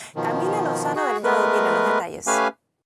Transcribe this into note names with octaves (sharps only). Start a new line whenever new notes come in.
B2 D#3 F3
F#4 G#4
G#3 A3 B3 A#4 B4
A3 C#4 G4 B4 F5 G#5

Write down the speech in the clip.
Camila Lozano Delgado tiene los detalles.